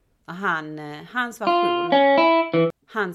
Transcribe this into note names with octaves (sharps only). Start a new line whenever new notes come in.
F4
C#4
E4
E3